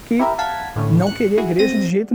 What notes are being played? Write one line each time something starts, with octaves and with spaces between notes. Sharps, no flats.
E4 G4 A#4 E5
F5 F#5 A5 G#6 B6
A2 D3 A3 C#4
F#6 C#7
E4 F#4 G#4
C4 A#6 D#7